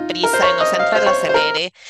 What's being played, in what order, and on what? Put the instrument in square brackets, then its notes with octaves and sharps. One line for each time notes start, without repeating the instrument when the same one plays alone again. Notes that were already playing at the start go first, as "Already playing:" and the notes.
Already playing: [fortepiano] D#4 F4
A#4
C5
C#5
D#5
F5
C5
C#5
C5
A#4